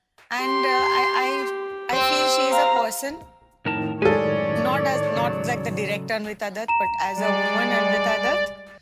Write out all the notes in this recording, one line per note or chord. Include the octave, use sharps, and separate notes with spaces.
G4 C6
C4 E6
F5 A#5
F2 A2 D#3 A#4 A5
F#2 G#3 C#4 A4 C#5 D5 G#5
C#3 F#3
A#5 E7
G3 G#3 D5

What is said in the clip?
And uh, I, I i feel she is a person not as not like the director and with Dutt, but as a woman Anvita Dutt,